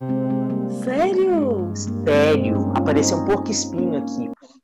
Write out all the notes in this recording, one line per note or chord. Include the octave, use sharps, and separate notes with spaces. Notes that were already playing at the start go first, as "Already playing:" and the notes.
Already playing: C3
G#3 C4
G#3 C4
G3 A#3
G2 G#3
G#3
G3 A#3
G#3 C4
G#3 C4
D#4
A#3 C#4
C#4 F4
C4 D#4
A#3 C#4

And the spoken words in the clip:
Sério? Sério. Apareceu um porco espinho aqui.